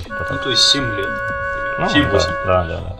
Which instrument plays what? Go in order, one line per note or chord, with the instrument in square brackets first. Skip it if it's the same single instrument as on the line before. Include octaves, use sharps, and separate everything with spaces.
[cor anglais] C#5 [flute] F#6